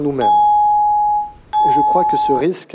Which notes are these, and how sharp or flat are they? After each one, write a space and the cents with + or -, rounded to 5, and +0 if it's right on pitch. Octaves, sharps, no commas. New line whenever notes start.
G#5 +10
G#5 +40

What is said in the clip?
nous-mêmes. Et je crois que ce risque